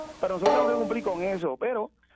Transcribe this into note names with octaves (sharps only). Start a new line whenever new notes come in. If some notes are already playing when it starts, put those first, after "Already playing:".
Already playing: D#4
D3 D4